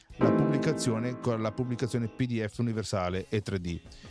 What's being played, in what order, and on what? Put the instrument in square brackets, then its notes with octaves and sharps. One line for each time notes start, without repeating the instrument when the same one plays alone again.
[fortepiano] D#3 E3 G3 A3 C4 D#4